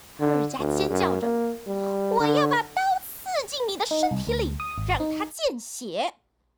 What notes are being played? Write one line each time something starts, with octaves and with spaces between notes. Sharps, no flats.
D3
D2
F#2
A#3
G3
D3
D#4
C2
D2
D#6
G#1
D#4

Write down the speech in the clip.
赫尔加尖叫着：“我要把刀！”刺进你的身体里，让它见血。